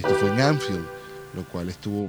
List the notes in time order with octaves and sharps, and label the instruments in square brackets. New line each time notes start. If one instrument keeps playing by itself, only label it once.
[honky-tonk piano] G4 B4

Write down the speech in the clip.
esto fue en Anfield lo cual estuvo